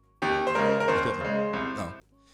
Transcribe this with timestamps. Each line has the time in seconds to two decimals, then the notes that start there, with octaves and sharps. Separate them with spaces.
0.22 D#2 G4
0.47 C5
0.55 C#3 G#3 A#4
0.80 A#4
0.88 D#2 C5
1.21 C#3 G#3
1.53 C2